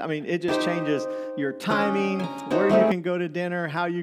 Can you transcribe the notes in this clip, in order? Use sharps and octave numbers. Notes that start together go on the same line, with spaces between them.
D#4 G4 C5 C6
C#4 D4 D#5 G5
G#5 A#5
D#4 F#4 C5 C#5
G3 A3 C4 G#4